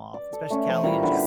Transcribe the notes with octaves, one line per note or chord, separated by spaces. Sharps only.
D5
A4
A3 C#4
C5 C#6
G3 E4 F4 A#4
D3 B3 B4